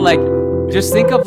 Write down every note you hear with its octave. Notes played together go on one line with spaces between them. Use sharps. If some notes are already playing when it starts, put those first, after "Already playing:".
Already playing: F2 C3 C4 D4 E4 F4 G4
F2 B4
F2
E3 C5
B4